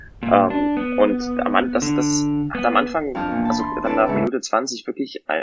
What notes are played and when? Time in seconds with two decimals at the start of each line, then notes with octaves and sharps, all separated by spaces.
0.23 A#2
0.50 D4
0.77 B3
1.82 D3
2.55 B3
3.15 F2 D4 F5 A5 D#6 G6
3.29 E2 A#2
3.45 A5 B5
3.60 C6
3.84 C4 D4 B4 C#5 D5 A5
4.06 G#2 C#3 E5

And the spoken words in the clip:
Ähm, und am, das, das hat am Anfang, also dann nach Minute 20 wirklich ein,